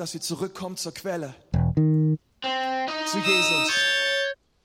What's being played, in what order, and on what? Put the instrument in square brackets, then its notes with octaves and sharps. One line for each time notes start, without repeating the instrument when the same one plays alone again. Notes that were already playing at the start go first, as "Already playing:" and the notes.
[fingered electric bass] E1
D#3
[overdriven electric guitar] C4
D#4 D#5
[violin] D#6 E6
[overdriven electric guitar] C#5 [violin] G6 A6